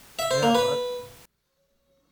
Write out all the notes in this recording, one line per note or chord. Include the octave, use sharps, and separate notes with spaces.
E5
C5
A#3
B4